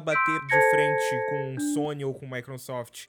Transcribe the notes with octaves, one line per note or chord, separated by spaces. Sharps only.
C6 E6 G6 B6 D7
A4 C5 A5 G#6 A#6 C#7
D4